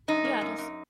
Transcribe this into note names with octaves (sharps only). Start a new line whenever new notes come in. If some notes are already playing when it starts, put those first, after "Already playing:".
F#2 D#4
A#3
F#2
F#2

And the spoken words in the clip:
ja, das